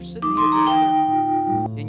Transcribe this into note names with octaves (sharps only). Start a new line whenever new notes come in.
D#4 D6
C6
D#4
A#5
D#4 G5
D#4
F4
F4